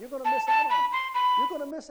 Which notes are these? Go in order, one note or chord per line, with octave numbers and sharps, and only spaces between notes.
A5
A5
B5
C6
B5